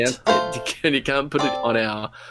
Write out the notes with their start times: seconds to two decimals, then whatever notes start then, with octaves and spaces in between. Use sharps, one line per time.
0.27 A3 F4 C5
1.39 C4 A4 D5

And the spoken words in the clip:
announced it. You can't, you can't put it on our